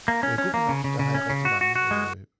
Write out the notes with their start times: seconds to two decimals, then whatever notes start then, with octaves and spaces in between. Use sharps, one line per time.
0.08 A#3
0.23 C#4
0.38 C#4
0.54 A#3
0.69 C#3
0.84 C#3
0.99 C#3
1.15 C#4
1.30 C#3
1.45 F#4
1.61 F#4
1.76 F#4
1.91 G#3